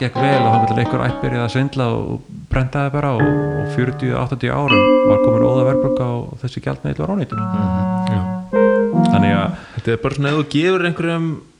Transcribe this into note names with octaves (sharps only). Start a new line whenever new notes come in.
C#3 G3 C4
G3 C4 B5
B4
D#4
C#4
D3 D4 G#4 G#6
B3 D4 C5
A2 F#3 E6
G#3 A#4 C5
E3 F#3 A#3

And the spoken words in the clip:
gekk vel og þá getur einhver ætt byrjaði að svindla og prentaði bara og, og 40-80 árum var komin óða verðbrugga og þessi gjaldmiðl var ónýtur. Já. þannig að þetta er bara svona ef þú gefur einhverjum